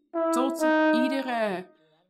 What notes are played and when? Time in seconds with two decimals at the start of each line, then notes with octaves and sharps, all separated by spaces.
0.14 E4
0.60 D#4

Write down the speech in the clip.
tot iedere,